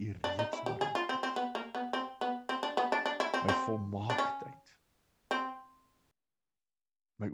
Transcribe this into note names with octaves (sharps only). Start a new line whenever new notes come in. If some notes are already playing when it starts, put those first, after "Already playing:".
D4
D#4
E4
G4
G#4
F4
C4
C4
B3
A#3
B3
C4
B3
C4
D4
B3
D4
D4
E4
C4
C4
D4
C#4
C4